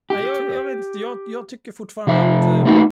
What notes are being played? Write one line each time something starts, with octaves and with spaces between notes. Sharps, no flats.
G4
C3 F3 E5
A3 A#3 D#4 F#4 B4